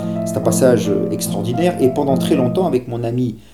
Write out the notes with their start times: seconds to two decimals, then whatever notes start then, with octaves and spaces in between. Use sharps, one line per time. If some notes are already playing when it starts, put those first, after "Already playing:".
Already playing: A2 F3 D#5
0.15 E5
0.43 A2 F3 D#5
0.85 D5
1.26 A2 F3
1.53 F5
1.81 E5
2.09 A2 F3 D#5
2.36 D#5